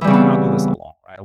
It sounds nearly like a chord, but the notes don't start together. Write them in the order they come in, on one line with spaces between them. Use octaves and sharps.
E3 G3 C#3 C4 B3